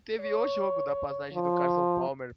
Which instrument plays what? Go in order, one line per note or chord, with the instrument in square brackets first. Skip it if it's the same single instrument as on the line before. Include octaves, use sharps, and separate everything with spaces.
[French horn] C#5
F3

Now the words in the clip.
teve o jogo da passagem do Carson Palmer